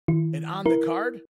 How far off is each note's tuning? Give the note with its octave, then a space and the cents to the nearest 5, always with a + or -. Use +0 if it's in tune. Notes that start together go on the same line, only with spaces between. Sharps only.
D#3 +35 E4 +20
E4 +0 A#4 +15